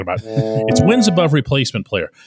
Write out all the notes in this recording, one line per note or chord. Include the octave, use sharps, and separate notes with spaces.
A2
B3